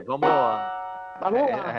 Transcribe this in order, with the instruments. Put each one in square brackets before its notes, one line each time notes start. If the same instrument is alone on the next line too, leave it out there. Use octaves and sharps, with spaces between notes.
[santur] F#5 A#5 D6 E6